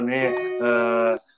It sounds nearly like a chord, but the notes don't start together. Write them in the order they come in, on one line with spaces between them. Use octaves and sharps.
F#4 F#5 D#5